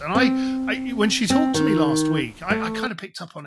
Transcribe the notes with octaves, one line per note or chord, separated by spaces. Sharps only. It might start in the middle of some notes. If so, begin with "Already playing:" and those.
C4
C4
D#3
A3